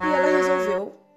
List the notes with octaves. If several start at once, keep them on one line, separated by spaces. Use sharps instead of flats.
F#3